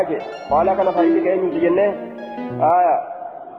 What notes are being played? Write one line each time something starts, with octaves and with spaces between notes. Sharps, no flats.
A4
F6
G#1
F4
D5
E4
G#3
D4
A#3
G#5
B3
B2